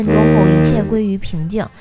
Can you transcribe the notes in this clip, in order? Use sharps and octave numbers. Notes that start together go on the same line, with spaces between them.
D#2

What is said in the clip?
分钟后，一切归于平静，